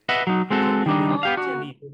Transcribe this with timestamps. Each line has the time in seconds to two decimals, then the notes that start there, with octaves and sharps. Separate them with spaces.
0.09 B4 D#5 E5 F#5
0.27 F#3 D#4
0.50 G#3 C4 F#4 A4
0.86 D#3 G3 D4 D#4
1.23 B3 G4 F5
1.37 F#4